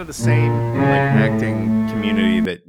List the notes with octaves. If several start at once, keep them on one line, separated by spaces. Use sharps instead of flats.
A#2
C#3
A2
A3